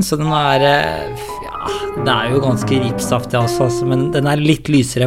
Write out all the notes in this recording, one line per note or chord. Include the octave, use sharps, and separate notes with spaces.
F#5 A5
G#4
B5
D#6
G#4
G#4
A#2
A#5
A1
G#3
G#2
G3
B3
G#1
F4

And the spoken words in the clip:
Så den er eh, Ja, den er jo ganske ripsaftig, altså, altså, men den er litt lysere.